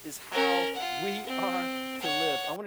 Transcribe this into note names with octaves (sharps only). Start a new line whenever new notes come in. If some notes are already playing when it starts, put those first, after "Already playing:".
C#4 A#4
F4 F#5
C4
C#5 F#5